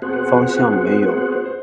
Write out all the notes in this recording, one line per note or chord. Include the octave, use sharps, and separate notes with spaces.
B3 C4 F#4 G#4 C5 F#5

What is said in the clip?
方向没有